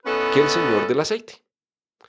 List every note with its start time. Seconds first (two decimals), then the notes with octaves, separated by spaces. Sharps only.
0.06 B3 C#4 D#4 E4 A4 B4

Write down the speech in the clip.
que el señor del aceite.